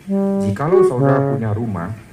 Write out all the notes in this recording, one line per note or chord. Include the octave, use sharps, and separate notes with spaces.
G3
F#4
C#3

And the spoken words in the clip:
Jikalau saudara punya rumah